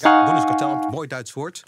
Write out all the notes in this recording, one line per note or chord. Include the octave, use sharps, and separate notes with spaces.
D#4 F5 F#5 G#5 C#6